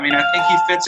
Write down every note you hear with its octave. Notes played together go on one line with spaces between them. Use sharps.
F5
A5